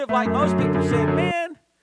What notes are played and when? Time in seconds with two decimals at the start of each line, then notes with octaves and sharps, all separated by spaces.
0.09 A3
0.25 F#2
0.43 F#3
0.59 D3
0.74 F#2
0.91 D3
1.08 F#3